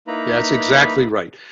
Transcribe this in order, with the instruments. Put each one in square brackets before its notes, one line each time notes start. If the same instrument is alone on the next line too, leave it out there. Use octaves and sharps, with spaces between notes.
[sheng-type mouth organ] A#3 D#4 E4 B4 A#5 B5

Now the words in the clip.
Yeah, that's exactly right.